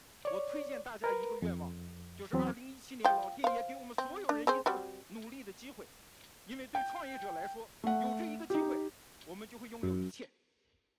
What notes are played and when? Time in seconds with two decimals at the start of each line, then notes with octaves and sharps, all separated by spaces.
0.25 C#5 D5
1.04 A#4 B4
1.42 F2
2.33 E2 F#3 C4
3.04 F3 G5
3.44 C5 F5
3.98 C4
4.29 D4
4.47 C4 G#4 C5
4.66 G3 C4 F#4
6.75 G5
7.84 A3 F#5
8.50 D#4 G4
9.83 F#2